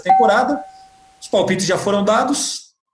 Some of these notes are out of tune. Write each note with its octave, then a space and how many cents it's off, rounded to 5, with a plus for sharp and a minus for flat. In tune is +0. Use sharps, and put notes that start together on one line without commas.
G5 -40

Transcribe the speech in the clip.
temporada. Os palpites já foram dados,